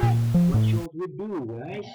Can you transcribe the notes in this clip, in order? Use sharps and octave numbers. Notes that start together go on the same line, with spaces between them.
A#2
F3
A2